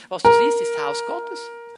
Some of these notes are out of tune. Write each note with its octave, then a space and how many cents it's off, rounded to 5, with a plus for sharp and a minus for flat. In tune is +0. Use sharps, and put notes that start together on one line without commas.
A#4 +10